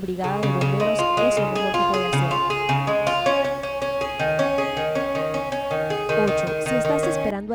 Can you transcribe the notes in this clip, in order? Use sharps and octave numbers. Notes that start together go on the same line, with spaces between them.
C#3
C#3
C#3
G#3
F4
G#3
C#3
G#4
F4
G#4
C#3
F4
G#4
C#3
G#3
F4
C#4
C#4
C#4
C#4
G#4
D#3
C#4
G#4
D#3
C#4
D#3
C#4
C#4
D#3
G#4
D#3
D#3
D#3
D#3
D#3
C#4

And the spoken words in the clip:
brigada de bomberos es lo mejor que puede hacer. 8. Si estás esperando